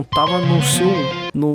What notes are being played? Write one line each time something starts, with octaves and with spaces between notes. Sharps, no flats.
C6
C#5
C#3
B3
F3
C5
F4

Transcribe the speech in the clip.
estava no seu no